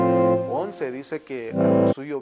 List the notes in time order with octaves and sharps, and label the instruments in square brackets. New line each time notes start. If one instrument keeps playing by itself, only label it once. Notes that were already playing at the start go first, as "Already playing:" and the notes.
Already playing: [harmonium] A2 F3 C4 F4 C5
A2 E3 G3 C4